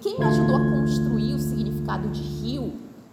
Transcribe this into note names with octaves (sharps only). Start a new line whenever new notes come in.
A1 D2 D3 A3 F4 G#6